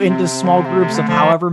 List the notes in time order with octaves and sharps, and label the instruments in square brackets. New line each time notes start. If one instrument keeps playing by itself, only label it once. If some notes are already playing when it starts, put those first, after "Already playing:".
Already playing: [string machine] C4
[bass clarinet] C3
[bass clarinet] C3 [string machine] C4
[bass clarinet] D3
[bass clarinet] C3 [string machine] A3
[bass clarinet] C3
D3
F3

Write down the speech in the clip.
into small groups of however